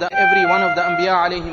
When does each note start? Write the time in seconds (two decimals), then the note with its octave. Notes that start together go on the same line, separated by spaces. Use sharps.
0.14 G5
0.44 F5
0.76 F5